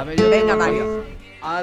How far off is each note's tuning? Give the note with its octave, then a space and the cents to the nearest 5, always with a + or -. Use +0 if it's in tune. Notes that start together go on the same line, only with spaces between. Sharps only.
A3 -25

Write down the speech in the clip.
A ver, yo Venga, Mario. A